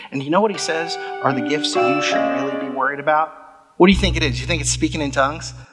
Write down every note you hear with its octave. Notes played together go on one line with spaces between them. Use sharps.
G4 F#5
D4
F#4 D5 F5 G5 E6
G#3 C#4 F5 G#6 A#6
B1 D#4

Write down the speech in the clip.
And you know what he says are the gifts you should really be worried about? What do you think it is? You think it's speaking in tongues?